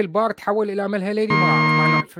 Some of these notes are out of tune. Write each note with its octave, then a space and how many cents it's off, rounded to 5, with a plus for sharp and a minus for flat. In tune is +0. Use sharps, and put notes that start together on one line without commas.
D#3 +0 A#3 +15 C6 +40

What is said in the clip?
البار تحول إلى ملهى ليلي؟ ما أعرف. مع إنه